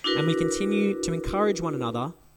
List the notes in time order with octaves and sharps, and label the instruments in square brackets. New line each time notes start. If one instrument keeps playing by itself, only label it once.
[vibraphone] D4 E4 F#4 A#4 B4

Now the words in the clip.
and we continue to encourage one another